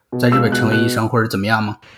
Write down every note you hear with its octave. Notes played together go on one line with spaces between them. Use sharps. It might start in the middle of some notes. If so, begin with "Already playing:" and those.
B2
C#2 E6
B2 F#6
B2 F#6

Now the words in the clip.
在日本成为医生，或者怎么样吗？